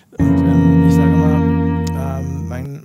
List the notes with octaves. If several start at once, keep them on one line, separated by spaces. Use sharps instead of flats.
F2 C#3 E3 A#3 C#4